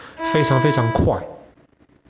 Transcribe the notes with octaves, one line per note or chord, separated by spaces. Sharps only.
E4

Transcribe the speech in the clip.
非常非常快。